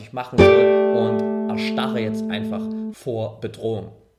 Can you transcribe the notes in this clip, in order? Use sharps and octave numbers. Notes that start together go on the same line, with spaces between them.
A3 G4 D5